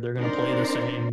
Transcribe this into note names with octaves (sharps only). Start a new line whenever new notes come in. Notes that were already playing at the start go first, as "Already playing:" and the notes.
C4 D4 D#4 A#4 C5 D5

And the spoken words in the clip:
They're going to play the same.